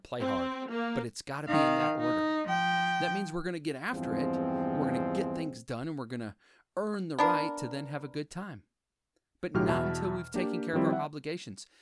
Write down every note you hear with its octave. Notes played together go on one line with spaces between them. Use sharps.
C4
A#3
D#3 F5
D#4
F3 G5
E2 G2 F3 G#3 C4
B3 D4 A#4
B1 A2 F#3 F4 G4 F6
E2 B2 E5 A5 B5
A#3 D4 G4
D#3 F3 G3 C4 E4
E5 F#5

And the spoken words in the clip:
play hard but it's got to be in that order. That means we're going to get after it and we're going to get things done and we're going to earn the right to then have a good time. But not until we've taken care of our obligations,